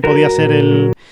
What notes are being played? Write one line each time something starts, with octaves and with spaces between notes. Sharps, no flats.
F#3 F#4 A#4
A#2
F#3